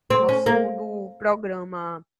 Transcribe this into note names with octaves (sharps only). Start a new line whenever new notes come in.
C4
C#4
A#3